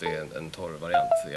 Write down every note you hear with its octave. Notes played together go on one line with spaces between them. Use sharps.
A4
F5
E5